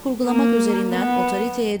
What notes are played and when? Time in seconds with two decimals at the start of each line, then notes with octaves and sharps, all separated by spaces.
0.25 A#3
0.91 B3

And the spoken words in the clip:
kurgulamak üzerinden otoriteye